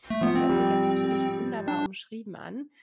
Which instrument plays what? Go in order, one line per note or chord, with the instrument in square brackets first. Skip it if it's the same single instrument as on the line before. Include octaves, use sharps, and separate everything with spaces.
[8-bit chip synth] A3
[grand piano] F3 [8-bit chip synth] B3
[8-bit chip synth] C4
[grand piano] G3
[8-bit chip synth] D4